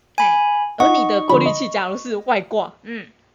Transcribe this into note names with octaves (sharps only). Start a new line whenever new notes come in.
G#5 B5
D#4 F#5 C#6
D3 F3 B5
D#5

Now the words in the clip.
嘿，而你的过滤器假如是外挂，嗯，